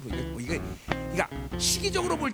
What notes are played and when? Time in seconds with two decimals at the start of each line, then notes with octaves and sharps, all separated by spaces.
0.10 C#2 E3
0.48 D1 A1 F#2
0.88 A#1 D#3 F3 C4
1.31 B1 C#3
1.51 B1 F2 F3
1.99 D2 A#2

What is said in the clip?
부여. 이게, 그러니까 시기적으로 볼